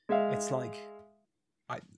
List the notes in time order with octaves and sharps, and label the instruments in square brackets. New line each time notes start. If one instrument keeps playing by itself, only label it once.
[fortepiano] G#3 E5 F5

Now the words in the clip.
It's like I,